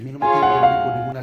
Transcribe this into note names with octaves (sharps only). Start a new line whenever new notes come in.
F4 G#4 C#5 G#5
F#5
F5